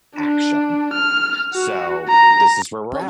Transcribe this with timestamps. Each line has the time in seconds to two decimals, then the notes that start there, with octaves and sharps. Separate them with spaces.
0.17 D4
0.94 F6
1.54 F#4
2.09 A#5